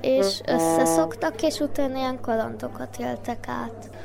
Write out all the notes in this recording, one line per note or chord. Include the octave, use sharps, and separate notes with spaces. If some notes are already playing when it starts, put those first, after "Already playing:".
G3
E3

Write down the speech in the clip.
és összeszoktak, és utána ilyen kalandokat éltek át.